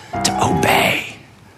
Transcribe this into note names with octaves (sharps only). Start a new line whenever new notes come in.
C2 F5
F#5
G#5
C3
G#5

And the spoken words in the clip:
to obey